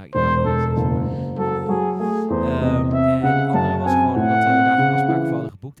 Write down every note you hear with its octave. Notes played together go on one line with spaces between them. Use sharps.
E1 C5
E1 A4
F#1
F#1
F#3 A4
F#3 G#4
A3 G#4
E2 C5
C3 D#5
C4 E5
C#3 F#5
F#2 A5
C4 G#5
A2 F#5
C4
C#3
E3